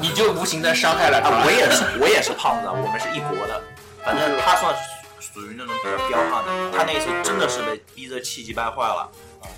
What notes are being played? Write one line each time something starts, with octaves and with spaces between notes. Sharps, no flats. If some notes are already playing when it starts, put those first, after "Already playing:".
G3 B4
B3
E4 G4
D#2 G#2 D4
B2 D#3 B3
F2 A3 D#5
A#3
C3
A5
E5
D3
A4
E5 G#5
C5
G2
C4
E2
C#5
F#3
F#2
D#4
F3
E2
B2
D4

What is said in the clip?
你就无形的伤害了他。啊，我也是，我也是胖子，啊，我们是一国的。反正他算是属于那种比较彪悍的，他那一次真的是被逼得气急败坏了。